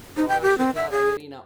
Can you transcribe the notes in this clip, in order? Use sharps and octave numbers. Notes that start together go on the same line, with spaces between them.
D#4
G5
G4
C4
E5
G#4